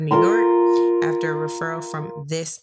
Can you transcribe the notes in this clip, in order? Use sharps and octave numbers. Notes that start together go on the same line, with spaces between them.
F4 A#4 A#5 C6